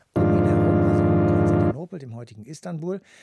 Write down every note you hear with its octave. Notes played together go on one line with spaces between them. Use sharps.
F2 G#2 D#3 D4 F4